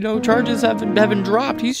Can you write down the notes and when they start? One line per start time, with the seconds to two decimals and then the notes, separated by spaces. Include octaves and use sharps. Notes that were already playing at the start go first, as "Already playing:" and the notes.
0.14 D#3 A#3 B3 D#4 A#4
0.31 C#4
0.48 C#4
0.64 D#4
0.81 B2 A#3 D#4 F4
1.48 D#4